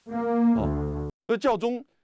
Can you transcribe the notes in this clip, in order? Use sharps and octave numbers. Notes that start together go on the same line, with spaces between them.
A#3
D2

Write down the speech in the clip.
哦，那教宗